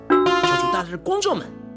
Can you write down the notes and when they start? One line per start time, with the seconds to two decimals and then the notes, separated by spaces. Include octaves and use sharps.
0.10 D4 F#4 E6
0.26 F4
0.43 F4